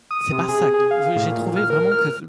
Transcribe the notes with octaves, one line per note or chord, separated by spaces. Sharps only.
D#6
C3
G#4
G#4
F5
A2
A#2
F6
A#4
F6